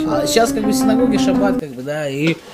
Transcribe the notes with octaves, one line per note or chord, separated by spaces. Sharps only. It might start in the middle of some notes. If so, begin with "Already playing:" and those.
Already playing: D#4
D4
C#4
C4
C4
C#4
C4
B3